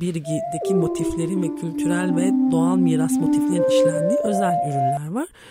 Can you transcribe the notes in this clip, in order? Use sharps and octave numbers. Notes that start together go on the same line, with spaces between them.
E5
F5
G4
F4
E4
F4
D4
D4
C4
C4
D4
C5
D5
E5
F5
F5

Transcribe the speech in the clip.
Birgi'deki motiflerin ve kültürel ve doğal miras motiflerin işlendiği özel ürünler var.